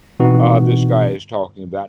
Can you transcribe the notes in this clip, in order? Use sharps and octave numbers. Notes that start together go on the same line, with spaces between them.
B2 E3 C4 D#4 F#4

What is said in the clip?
uh, this guy is talking about.